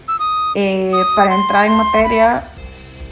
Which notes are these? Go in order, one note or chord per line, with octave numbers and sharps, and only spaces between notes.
E6
D#6
D#6
C6
C6
B5